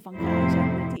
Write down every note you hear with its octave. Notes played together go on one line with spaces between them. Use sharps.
F2 A2 C3 G3 E4 C5